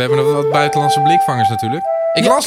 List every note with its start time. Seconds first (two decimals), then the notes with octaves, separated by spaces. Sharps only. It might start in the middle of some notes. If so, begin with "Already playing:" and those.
0.08 A4
0.26 A4
0.52 G5
0.78 G5
1.85 E5